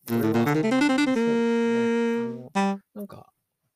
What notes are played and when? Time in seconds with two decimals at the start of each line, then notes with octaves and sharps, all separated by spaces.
0.10 A#2
0.23 A2
0.34 A#2
0.46 D3
0.54 D#3
0.63 A3
0.71 C4
0.81 D4
0.89 C4
0.98 D4
1.07 C4
1.16 A#3
2.56 G3